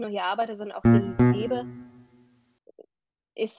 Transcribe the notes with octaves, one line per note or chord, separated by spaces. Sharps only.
A#2
B2